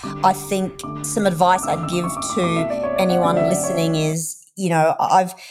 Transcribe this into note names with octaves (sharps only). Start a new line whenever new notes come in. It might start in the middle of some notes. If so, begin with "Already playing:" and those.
D3 G3 D6
D3 A3 D6
D6
D3 A3 E6
D6
E6
D6
C#6
D6
D6
B2 A3 D6
E5
D5
C#5
D5
F#5
D3 F#3 A3 D5
E5
D5
C#5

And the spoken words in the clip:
I think some advice I'd give to anyone listening is you know i've